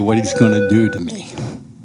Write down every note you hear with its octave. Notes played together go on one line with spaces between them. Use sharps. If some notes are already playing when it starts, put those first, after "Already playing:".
G5
C5
C#5
B4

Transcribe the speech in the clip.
what he's going to do to me.